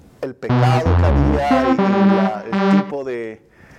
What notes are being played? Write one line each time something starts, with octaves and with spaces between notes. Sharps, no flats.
B2
F2
C#2
C4
G3
G3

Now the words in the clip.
el pecado que había y, el tipo de,